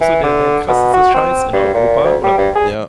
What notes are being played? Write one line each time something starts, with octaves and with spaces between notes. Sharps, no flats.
E3
D3
B2
F#4
C4
G2
A#2
D2
G3
G2
G#4